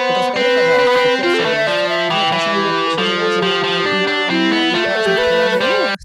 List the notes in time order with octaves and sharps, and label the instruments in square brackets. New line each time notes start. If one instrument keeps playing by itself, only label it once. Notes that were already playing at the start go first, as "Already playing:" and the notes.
Already playing: [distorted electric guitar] B3 [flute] C5
[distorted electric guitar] C4 [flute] B4
[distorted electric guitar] C4
B3
C4
[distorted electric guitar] C4 [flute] F4
[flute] A4
[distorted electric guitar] G3
[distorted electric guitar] A3 [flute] B4
[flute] E5
[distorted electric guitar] F3 [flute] D5
[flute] E5
[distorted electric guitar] E3 [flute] G5
[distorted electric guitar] E3 [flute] E5
[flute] G4
B4
[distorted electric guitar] F3 [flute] A4
[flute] A4
[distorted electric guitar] F3 [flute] G4
[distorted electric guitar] F3
D4
D4
[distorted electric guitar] C4 [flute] E4
[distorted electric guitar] B3
[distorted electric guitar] A3 [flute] F4
[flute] D5
A4
G4
B4
B4
[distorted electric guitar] G3 [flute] C5